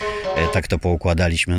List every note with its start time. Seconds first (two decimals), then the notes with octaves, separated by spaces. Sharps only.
0.01 G#3
0.24 F#3
0.36 G#3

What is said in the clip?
E, Tak to poukładaliśmy.